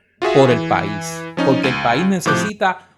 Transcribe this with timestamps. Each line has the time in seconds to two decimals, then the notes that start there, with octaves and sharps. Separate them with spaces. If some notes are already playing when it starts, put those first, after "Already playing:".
0.22 F4 F#4 G#4 E5
0.51 E3
1.37 F3 C#4 D#4
1.63 C#2 D#7
2.26 A2 C3 F3 D6 F#6 G6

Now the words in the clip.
por el país, porque el país necesita